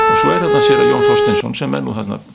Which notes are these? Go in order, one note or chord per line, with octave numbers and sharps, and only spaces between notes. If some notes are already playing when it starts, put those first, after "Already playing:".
Already playing: A4
G#4
G#4